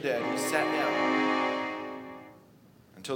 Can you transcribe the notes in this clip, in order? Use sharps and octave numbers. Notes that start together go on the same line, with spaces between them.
C4 D#4 F#4 G#4 D5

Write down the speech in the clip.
dead, he sat down until